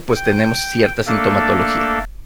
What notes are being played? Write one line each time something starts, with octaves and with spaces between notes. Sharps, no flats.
G5
A3 A#3 D4 A4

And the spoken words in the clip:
Pues tenemos cierta sintomatología.